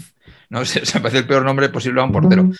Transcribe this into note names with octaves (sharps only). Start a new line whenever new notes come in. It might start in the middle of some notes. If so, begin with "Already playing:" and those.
G2
D#3
F#3